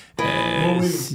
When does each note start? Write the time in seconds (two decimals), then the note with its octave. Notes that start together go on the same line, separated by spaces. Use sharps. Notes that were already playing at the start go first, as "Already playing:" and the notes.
0.19 E3 D#5 B5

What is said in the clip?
Euh,